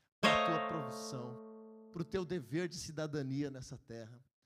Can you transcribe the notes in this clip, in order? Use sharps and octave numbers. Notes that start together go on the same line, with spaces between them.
A3 C5 C#5 D#5 F5 A#5